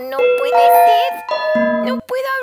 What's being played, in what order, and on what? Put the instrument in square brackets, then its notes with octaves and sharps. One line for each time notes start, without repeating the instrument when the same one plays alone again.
[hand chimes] B4
F5 A#5
A5
D#5 B5
A#3